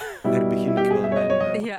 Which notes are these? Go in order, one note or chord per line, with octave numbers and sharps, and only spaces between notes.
B2 G3 E4
E4
G4
G#4
E5
C#5
D#5
C#5
D#5